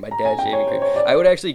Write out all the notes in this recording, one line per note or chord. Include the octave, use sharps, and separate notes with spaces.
A#5
G#5
G5
C#5
C5
C#5
D5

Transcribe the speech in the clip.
my dad's shaving cream. I would actually